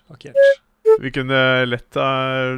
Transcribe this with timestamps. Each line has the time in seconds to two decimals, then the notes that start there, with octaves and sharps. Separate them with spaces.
0.36 C#5
0.86 A4